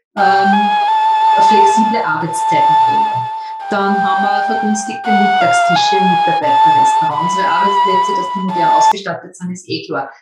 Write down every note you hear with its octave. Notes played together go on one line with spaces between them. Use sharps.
G5
G#5
A5
A5
G5
F#5
F5
G#5
A5
B5
A5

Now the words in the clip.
ähm, flexible Arbeitszeitmodelle. Dann haben wir vergünstigte Mittagstische im Mitarbeiterrestaurant. Unsere Arbeitsplätze, dass die modern ausgestattet sind, ist eh klar.